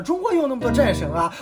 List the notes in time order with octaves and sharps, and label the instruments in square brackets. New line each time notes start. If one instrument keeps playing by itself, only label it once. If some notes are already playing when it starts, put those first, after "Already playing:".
[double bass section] D#2 C3 [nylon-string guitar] A#3 D#4 B4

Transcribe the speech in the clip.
中国有那么多战神啊！